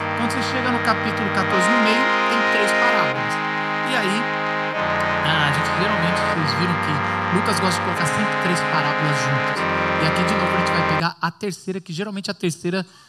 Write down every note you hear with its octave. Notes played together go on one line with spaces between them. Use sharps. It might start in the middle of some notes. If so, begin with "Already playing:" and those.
Already playing: G2 D#3 A#3
G#3 C4 F4 A#4 D#5
D#3 G#3 C4
F2 D3 G#3 D#4
G2 F3 A#3
D3 G#3 C4
F2 D#3 G3 C4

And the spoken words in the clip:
Quando você chega no capítulo 14, no meio, tem três parábolas. E aí, a gente geralmente, vocês viram que Lucas gosta de colocar sempre três parábolas juntas. E aqui, de novo, a gente vai pegar a terceira, que geralmente a terceira